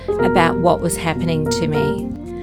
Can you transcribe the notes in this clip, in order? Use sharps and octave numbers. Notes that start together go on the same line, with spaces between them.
G#4
B2 A#4
G3
G3
B2
A#2 A#4
G3 A#4